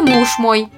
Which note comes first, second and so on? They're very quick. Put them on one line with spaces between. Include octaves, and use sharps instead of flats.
G5 A5 C6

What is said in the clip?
муж мой?